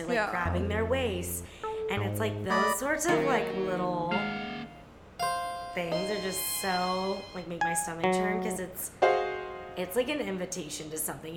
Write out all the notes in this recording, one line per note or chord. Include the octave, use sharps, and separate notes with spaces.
F2
A4
G#2
A3 D5 D#5 B5
D#2 D#3 F#3 D#4 A#4
G#3 A#3 F5 F#5
C5 F5
D#4 G#5 C6
G#5
F#3
F#4 G#4 C5 D#5 F5 F#5